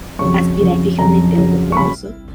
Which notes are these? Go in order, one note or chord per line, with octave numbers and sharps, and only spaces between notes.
F2 C#3 F#3 C#6
F2 C#3 F#3
F2 C#3 F#3 A#5
F2 C#3 F#3
C#6
C#3 F#3 B5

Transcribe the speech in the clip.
aspirar fijamente a un cuerpo hermoso,